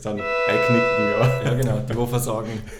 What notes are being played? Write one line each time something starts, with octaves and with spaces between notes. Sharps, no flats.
B4 E5